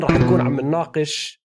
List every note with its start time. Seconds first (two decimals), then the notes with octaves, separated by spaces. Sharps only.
0.09 E3
0.15 A2
0.21 B2